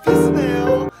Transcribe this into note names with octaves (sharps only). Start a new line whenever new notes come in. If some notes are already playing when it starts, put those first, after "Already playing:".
E2 D3 G3 A#4
C5